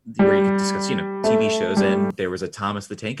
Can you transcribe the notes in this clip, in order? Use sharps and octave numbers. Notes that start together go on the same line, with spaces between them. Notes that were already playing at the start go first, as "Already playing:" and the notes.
G3
A3
G3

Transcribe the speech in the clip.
where you could discuss, you know, TV shows, and there was a Thomas the Tank